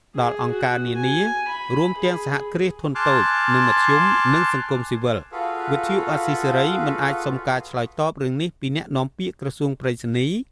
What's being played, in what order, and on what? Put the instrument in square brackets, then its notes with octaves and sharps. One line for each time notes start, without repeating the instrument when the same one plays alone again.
[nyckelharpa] G#4
F#4
G#5
B5
G#4
[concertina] G#5 A5 C6 D6 F6 F#6
[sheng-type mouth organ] F4 F#4 G#4 A4 B4 F5